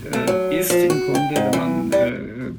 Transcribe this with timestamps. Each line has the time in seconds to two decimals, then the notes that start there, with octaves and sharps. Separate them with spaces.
0.13 A3
0.27 F#3
0.70 F3
0.90 F#4
1.15 G5
1.36 G#2
1.53 E3
1.92 G3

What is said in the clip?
äh, ist im Grunde, wenn man äh,